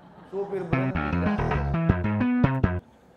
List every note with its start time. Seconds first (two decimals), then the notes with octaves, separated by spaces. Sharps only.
0.73 C3
0.95 D2
1.12 F2
1.26 G#3
1.38 D#1
1.55 C#2
1.74 E3
1.89 F2
2.04 G#2
2.21 B3
2.43 C3
2.63 F2